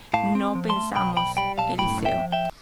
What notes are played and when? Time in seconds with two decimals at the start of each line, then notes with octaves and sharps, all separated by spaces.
0.14 A2 F5 A5
0.35 C4
0.55 F3
0.69 A5 C6
0.76 A3
0.96 B1 G5 B5
1.17 B1 G5 B5
1.37 G3 G5 B5
1.58 B1 F5 A5
1.78 A2 G5 B5
1.98 B1
2.05 E5 G5
2.20 F3
2.32 E5 G5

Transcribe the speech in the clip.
no pensamos, Eliseo.